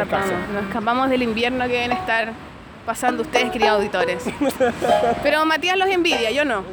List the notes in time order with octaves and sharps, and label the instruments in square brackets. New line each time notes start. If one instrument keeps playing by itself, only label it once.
[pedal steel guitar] G#3 C#4 D#4
G3
[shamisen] F#4
D#4
A3 F#4 F#5
G#4 A#5
B4
[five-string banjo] G4 D#5 F5 F#5 G#5
A#4 D5 G5 A#5 B5